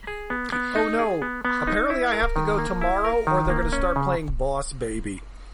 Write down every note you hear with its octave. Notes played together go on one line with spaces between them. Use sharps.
G#4
B3
B3
D#4
G#4
B3
B3
D#4
E4
A#4
D#3
A#3
E4
A#4
D#3
A#3
C#4
C#3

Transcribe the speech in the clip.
Oh no! Apparently, I have to go tomorrow, or they're going to start playing Boss Baby.